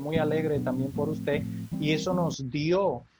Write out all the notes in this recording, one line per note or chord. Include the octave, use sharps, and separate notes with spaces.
B2 F#3 B3 D4
B2 F#3 B3 D4
A2 F3 A3 C4
A2 F3 A3 C4
E3 G3 C4
E3 G3 C4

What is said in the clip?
muy alegre también por usted, y eso nos dio,